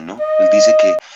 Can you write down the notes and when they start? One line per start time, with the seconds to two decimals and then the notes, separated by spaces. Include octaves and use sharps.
0.19 D#5